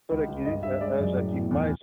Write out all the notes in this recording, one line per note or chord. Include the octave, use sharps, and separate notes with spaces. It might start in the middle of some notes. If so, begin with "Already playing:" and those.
C#2
C#2
G2 D#5
G2 E5
G#3 D5
F#2 D5
A2
A2
E2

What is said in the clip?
para que haja aqui mais